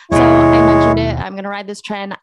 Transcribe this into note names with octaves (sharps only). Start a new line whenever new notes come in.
D#2 B2 G#3 E4 C#5